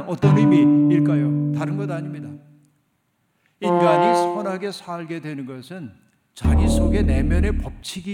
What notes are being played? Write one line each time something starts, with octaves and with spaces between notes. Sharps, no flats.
D3 B3
F3
D1 D#2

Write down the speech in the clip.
어떤 의미일까요? 다른 것 아닙니다. 인간이 선하게 살게 되는 것은 자기 속에 내면의 법칙이